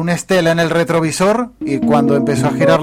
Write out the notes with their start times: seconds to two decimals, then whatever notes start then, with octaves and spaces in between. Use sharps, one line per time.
1.61 D#4
1.82 A#3
2.07 E4
2.37 C3
2.61 C#5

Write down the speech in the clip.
una estela en el retrovisor y cuando empezó a girar